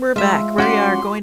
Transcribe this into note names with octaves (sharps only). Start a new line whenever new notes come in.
G#3 F4 E5
C#4 F#4 G4 F5 G5 C6